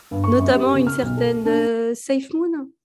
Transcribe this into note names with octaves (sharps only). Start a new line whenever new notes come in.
G2
C#6
F#2
G4
C#3
F6
B1
A4
D4